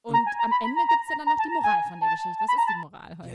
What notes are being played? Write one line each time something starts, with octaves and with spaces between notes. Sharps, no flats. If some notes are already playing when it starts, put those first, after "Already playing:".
A#5
G#5
A#5
B5
B5
A#5
A#5
A#5
A#5
A5
A#5
G#5
A5
A5
B5
A#5
A5